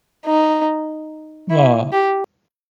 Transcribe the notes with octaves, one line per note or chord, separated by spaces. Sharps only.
D#4
E4
G4